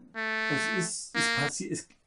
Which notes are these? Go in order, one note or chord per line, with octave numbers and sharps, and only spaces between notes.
A3
A#3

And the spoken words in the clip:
Es ist, es passiert, es